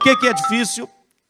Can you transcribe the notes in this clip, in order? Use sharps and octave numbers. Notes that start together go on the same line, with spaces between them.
D6
D#6
E6
G5
E6